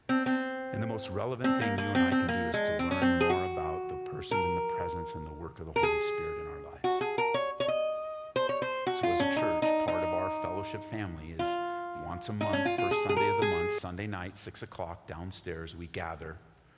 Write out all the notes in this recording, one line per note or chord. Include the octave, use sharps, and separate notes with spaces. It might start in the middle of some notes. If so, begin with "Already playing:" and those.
C4
C4
C4
A#3
A#3
C4
C4
A#3
G#3
C4
C#4
C4
G#4
F#4
A#4
A#4
G#4
F#4
G#4
A#4
C#5
C#5
D#5
C5
C#5
C5
F#4
F4
C#4
D#4
D#4
D#4
F4
D#4
C#4
F4
F4
G#4
G#4
A#4
G#4